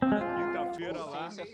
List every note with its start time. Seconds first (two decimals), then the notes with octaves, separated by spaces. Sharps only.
0.02 C4
0.12 G#3
0.21 F4